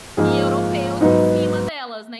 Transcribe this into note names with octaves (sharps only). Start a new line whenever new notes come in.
G#2 F3 A#3 G#4
G#2 F#3 B3 D#4